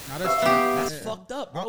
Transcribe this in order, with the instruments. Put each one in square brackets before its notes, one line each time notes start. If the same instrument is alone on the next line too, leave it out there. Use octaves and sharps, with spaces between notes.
[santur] E5 F5 C#6
[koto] B3 G4